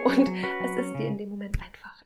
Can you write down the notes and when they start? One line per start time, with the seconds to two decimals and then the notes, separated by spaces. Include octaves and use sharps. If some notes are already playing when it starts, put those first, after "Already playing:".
Already playing: G#4 C#5
0.08 F#3
0.27 F#3
0.43 C#4 F#4 B4
0.60 F#3
0.78 C#4
0.95 C#3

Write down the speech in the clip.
und es ist dir in dem Moment einfach